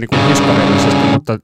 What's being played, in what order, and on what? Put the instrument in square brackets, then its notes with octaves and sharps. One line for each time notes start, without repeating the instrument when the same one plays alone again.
[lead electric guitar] G2 C#3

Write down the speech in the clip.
niin kuin historiallisesti, mutta,